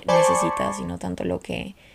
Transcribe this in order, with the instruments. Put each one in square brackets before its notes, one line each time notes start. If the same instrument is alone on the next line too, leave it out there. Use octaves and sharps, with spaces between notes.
[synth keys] C5 D5 G#5 A5 B5 C#6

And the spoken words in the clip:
necesitas y no tanto lo que